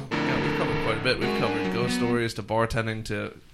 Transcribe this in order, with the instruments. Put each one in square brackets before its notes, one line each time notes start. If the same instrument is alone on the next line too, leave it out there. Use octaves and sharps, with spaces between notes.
[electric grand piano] F2 A2 D3 [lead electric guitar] A4 A#4
[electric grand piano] G#3 F#4 [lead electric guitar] C#4 A#4
[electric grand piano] D4 G#5
F#3
[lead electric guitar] B3